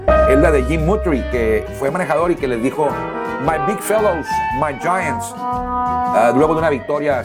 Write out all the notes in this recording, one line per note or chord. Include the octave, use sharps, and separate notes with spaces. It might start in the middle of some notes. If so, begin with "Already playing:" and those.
C2 D#5 D#6 G6
E3 G3 A#3 D#4 A4
A#3 E4 G4 A#4
G4
B1 D#4 A#4 G5
A5
A#3
B3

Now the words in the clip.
es la de Jim Mutry, que fue manejador y que les dijo, My Big Fellows, My Giants. Ah, luego de una victoria